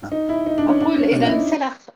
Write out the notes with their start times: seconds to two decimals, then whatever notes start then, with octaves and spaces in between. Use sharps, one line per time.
0.12 D#4
0.29 E4
0.46 D#4
0.58 D4
0.69 C#4
0.80 D4
0.97 C#4
1.15 D4
1.26 E4
1.31 D#4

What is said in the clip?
نعم. أقول إذا أنا انسلخ